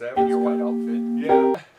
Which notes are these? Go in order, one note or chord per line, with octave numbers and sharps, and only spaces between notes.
A#3 G4
C#4
C4 G4 A#4